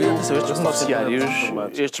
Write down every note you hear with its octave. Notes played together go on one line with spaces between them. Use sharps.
A#2 F3 G#3 F4
F4
D4
D#4
D4
A#3
A#3
C4